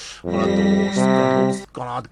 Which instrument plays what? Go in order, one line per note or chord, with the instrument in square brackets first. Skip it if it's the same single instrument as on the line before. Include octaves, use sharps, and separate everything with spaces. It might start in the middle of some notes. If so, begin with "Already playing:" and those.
[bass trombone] F2 [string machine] G3 A#6 B6
[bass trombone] C3